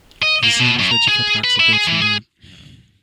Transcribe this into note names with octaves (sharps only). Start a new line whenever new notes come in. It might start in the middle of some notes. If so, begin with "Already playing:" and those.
D#5
A#3
B2
F#2
A#5
G#4
B4
E4
G#4
E3
G#4